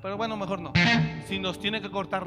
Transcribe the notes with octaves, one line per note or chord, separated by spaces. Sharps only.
F3
A#3